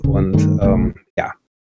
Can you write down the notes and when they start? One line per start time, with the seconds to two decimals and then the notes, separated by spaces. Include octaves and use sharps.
0.04 D#1 C#3
0.33 G2 D#3 A3
0.61 F#1 B1 B2 A3